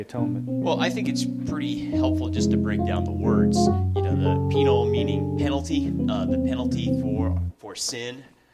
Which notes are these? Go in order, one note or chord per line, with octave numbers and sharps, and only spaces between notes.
B2 D4
C4
F#3
B3
B2 C#4
F#3 D4
F2 D#4
C3 F3 G#3 E4
F2 F4
C3 F3 G#3
F4
F#2 F#4
G4
C#3 F#3
A4
F#2 G#4
C#3 F#3 D4
E2 D4
C#4
C3 E3 G3
B3
E2 C4
B3
C3 E3 G3
C4
F2 C#4